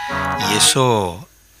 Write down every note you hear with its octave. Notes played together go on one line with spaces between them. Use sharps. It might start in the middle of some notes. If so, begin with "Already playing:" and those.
Already playing: G#5 B5
E2 C#3 F#3 C#4
G#2 D#3 A#3 F#5 A#5